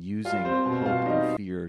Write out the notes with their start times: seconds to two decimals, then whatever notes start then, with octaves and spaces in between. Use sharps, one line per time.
0.25 G3 F4 F5
0.45 G3 C4 C5
0.66 B2
0.86 B2 F4 F5
1.06 G3 D#4 D#5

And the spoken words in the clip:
using hope and fear